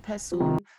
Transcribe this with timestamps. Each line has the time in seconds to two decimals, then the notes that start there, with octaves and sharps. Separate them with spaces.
0.32 F3
0.40 C3 D#3